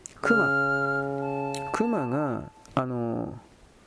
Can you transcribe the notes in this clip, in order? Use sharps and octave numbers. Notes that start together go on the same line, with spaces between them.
C#3 F6
A5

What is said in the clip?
熊。熊が、あの、